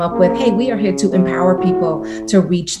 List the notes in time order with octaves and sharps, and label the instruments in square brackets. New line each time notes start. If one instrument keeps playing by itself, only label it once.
[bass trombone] C#3 [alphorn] A#3
[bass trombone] C3
[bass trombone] A2 [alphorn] F#4